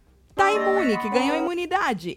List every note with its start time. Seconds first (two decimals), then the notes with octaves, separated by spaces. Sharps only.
0.37 D4 G4 D5 A5 C6 E6
0.53 A#3 D#5 C#6 A6 A#6
0.75 C#6 F#6 A6 B6 C#7
0.92 F#5 B5 C6 D#6
1.11 C#4 C#5 F#5 G5 A#5
1.28 B4